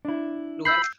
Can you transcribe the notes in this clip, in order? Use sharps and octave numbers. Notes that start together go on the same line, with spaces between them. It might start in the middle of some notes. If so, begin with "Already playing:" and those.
D4 E4
B5 E6 G6 C7